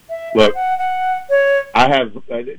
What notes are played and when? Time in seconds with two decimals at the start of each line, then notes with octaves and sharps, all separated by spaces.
0.09 E5
0.38 C5
0.55 F#5
0.78 F#5
1.30 C#5